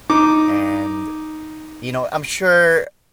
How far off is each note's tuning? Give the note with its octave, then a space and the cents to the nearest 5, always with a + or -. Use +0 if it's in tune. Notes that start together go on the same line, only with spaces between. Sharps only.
D#4 +0 D6 +0